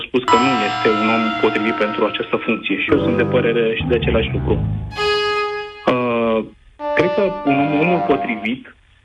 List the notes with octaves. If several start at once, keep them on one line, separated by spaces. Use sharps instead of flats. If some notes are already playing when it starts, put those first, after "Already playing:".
D#4 F5 F#5 B5 E6
G2 D3 E3 D#6
D#2
C2
C3
D2
G#1
G#4 G#5
D4
G2 F5